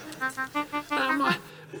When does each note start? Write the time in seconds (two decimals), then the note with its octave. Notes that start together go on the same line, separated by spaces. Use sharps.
0.21 C4
0.38 C4
0.55 D4
0.73 D4
0.91 D4
1.08 D#4
1.25 F4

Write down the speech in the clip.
Like,